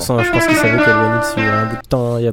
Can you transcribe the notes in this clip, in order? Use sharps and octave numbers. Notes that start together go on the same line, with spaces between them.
F4
E4
D#4
D4
C#4
D4
C4